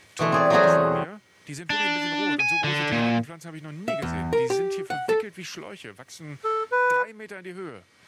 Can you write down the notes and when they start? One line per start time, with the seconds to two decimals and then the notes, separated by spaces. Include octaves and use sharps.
0.19 B2 E3 A3 C6
0.32 C4 G#4 D5
0.50 F#3 G3 A3 C4 F#4 G#4
0.64 E2
1.70 D4
2.40 G#5
2.64 D3
2.92 A#2
3.88 E5
4.02 E2
4.33 A#4
4.50 G4
4.90 F#5
5.09 A4
6.44 A4
6.72 B4